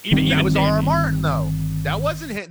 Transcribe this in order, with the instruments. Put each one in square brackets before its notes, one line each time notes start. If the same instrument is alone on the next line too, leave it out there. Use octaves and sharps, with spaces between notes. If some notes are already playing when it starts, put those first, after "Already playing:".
[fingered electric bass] G1 D#3 G3 C4